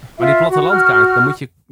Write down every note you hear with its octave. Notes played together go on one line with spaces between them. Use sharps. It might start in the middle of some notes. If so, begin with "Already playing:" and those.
F4 E5
F#4
F#4 F6